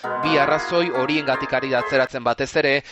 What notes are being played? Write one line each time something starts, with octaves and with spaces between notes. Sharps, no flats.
B2 G#3 B3 A#4
F3 A#3 F#4
A#3 E4 G#4
C#4
G#4 C5 D5 D#5
G#4 A4 C5 E5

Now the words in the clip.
Bi arrazoi horien gatikari datzeratzen batez ere